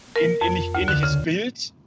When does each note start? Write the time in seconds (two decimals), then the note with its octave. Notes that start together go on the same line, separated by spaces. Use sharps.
0.16 A#4
0.41 F2
0.75 D2
0.88 D3
1.03 C#3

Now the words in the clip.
In, ähnlich, ähnliches Bild,